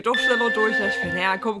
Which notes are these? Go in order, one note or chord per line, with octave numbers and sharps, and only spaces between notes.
C4 A#4 F5 A6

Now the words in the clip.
doch schneller durch. Da dachte ich mir, naja, komm,